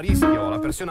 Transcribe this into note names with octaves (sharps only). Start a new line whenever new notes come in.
C#4
D#4